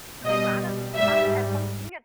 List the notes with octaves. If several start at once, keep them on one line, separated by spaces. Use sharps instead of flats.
B2 G3 D#5
G#2 G3 E5